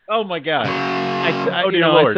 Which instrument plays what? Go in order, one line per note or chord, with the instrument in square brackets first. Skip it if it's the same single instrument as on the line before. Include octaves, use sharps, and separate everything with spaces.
[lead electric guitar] C#3 F#3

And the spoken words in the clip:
Oh my god. Uh, I, I Oh, you know, Lord.